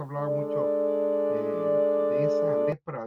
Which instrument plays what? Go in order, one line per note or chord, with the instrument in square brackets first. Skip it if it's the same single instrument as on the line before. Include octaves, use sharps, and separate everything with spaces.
[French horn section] G#3 D4 A4 D5